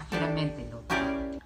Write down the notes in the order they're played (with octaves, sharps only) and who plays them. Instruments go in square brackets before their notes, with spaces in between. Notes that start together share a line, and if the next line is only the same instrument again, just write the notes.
[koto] D4 G4 A4
C#4 E4 G4 G#4 A#4 D5